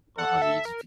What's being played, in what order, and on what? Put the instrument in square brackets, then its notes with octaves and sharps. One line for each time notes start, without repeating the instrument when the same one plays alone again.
[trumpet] A4 [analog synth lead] F#5
[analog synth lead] E5
A#4